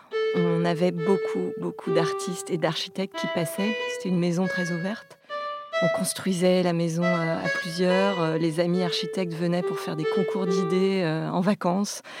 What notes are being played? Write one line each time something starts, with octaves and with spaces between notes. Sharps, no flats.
A4
A4
G4
E4
B4
C#5
D5
E5
E5
C#5
B4
A4
G4
A4
G4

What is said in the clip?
on avait beaucoup, beaucoup d'artistes et d'architectes qui passaient. C'était une maison très ouverte. On construisait la maison euh, à, plusieurs. Euh, les amis architectes venaient pour faire des concours d'idées euh, en vacances.